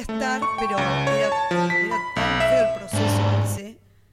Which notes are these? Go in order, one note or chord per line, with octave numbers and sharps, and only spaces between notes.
A3
C#6
G5
C#2
C#5
A5
F3
B6
B5
B1
E5
G#2 D4